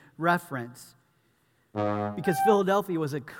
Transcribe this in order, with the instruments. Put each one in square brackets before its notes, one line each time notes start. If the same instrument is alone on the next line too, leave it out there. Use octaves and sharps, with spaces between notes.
[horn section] G#2
G5